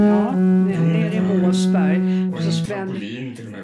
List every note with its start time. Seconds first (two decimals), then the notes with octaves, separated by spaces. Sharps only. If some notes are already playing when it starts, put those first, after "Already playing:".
Already playing: G#3
0.34 F#3
0.74 E3
1.14 F#3
2.34 E3